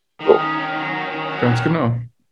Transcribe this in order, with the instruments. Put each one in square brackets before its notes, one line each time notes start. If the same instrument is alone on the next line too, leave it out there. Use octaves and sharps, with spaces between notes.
[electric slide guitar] D#3 [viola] D#4
[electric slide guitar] C#4
D#3
[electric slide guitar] F#3 [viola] C#4
[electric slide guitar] D#3
D#3
F#3
D#3